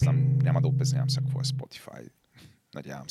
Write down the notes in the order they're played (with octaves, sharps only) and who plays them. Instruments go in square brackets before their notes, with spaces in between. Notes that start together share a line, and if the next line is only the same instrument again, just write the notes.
[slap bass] C3 D#3